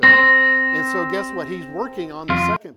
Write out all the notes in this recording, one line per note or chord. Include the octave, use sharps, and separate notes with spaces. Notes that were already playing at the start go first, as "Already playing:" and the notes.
C4 C5 A#6
F2 F4